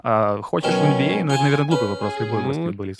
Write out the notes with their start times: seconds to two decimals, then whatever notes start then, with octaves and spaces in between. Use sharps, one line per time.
0.63 B2 D#3 F#3 C#4
1.29 F4 G#5 A5
1.71 C#4 B4
2.00 G#4